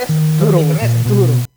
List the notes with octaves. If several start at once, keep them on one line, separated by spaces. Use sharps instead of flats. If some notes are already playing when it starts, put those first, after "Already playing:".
D#3
A#2
B2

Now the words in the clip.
eso. me duro, dijeron eso. duro.